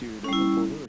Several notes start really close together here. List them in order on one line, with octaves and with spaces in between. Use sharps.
C#4 G3 E4